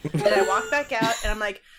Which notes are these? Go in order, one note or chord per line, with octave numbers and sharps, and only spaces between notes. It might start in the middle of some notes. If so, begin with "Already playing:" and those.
G#4
D#5
C5
G4
A4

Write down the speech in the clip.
And I walk back out, and I'm like,